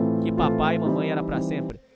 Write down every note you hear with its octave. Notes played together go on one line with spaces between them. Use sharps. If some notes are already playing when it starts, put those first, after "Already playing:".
Already playing: A2 E3 A3 C4 F4
A2 E3 A3 C4 F4
E3 G3 C4 D#4
E3 G3 C4 D#4